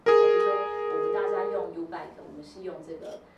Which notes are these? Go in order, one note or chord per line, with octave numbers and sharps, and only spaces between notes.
G#4 A#4